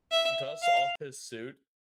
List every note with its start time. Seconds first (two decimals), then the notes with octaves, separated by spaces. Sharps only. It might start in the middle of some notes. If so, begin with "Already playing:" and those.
0.12 E5
0.62 F5